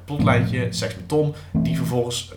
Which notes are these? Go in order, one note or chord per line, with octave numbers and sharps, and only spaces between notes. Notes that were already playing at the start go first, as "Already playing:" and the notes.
A2 F3 A3 C4
E3 A3 C4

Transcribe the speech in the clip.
plotlijntje, seks met Tom, die vervolgens